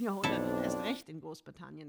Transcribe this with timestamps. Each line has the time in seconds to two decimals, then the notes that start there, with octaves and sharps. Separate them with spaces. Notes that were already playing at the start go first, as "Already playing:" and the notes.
0.24 B1 F2 C4 D4 E4 A4